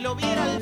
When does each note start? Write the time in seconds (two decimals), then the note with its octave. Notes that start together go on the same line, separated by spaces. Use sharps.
0.22 G2 A3
0.37 F4